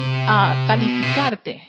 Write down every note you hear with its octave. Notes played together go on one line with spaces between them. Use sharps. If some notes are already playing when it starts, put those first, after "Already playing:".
Already playing: C3
B2
C3